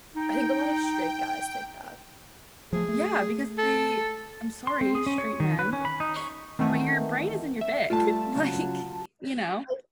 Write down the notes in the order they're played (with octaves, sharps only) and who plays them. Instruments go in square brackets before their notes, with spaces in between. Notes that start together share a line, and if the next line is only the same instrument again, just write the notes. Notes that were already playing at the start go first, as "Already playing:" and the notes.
[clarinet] D#4 [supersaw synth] G5
[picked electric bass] F3 A3 [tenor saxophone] G#4
[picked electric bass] A3
[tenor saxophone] A4
[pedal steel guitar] C6
C4
G#4
C#4
C#5
D#3
B4
C#4
B5
D#4
C#6
[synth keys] D#3 E3 A3 [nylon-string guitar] C4 F#5 G#5
[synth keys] E5
[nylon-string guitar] G3 A3 [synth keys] F4 A5
[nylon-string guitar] C#3 F#3 F#4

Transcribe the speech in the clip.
I think a lot of straight guys think that. Yeah, because they I'm sorry, straight men, but your brain is in your dick. like, you know.